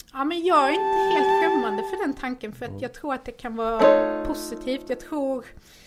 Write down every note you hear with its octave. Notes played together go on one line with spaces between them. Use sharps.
G4 A5
A3 D4 D#4 F4 C#5